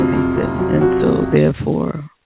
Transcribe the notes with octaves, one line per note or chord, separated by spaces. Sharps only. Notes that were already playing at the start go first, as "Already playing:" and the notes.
Already playing: F2 C3 F#3 F4
F2
C3
F#3
F2 F#4
F2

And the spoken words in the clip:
to be thin and so therefore